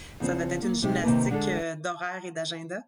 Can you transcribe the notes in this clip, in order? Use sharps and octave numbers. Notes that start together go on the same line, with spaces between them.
E2 C#3 F3 C4
A#3
C3 G#3 C4 D#4 G4
C3 D#3 E3 A#3 B4
D3 G#3 A4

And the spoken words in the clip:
ça devait être une gymnastique euh, d'horaire et d'agenda.